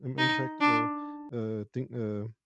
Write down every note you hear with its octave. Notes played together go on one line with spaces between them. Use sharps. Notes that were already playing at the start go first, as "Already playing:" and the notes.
D#4
D4